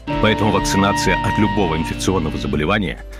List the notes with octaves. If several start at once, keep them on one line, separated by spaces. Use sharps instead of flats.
A#2 D3 A3 D4 E4 D5 A#5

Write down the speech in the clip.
Поэтому вакцинация от любого инфекционного заболевания